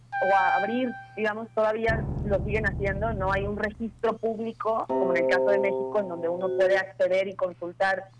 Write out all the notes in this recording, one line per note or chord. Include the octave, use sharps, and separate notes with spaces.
G5
D#1 C#2
C3 G4
F#4